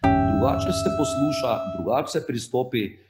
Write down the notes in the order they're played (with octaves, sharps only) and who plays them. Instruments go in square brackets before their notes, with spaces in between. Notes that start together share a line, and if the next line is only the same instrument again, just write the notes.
[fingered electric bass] G1 E2 G#2 [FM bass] C#4 [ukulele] G4 [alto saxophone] E5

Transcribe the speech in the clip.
drugače se posluša, drugače se pristopi.